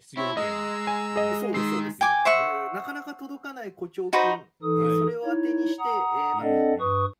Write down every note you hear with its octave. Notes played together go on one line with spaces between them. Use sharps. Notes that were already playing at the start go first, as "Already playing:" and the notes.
C4 E4 C#5 E5
G#3 D#5 A#5 E6
G#5
G#4 D#5
D#3 G#3 C6 D#6 E6 C7
G5 G#5 D6
C5 E5 F#5 C#6
D#4 F#4 B4 C5
E3 D#4 A4 D#6
D#4 E4 C#5
F#5 A#5 D#6
C4 D4 A4 D5 D#5 F#5
G2 B4 C#6 D#6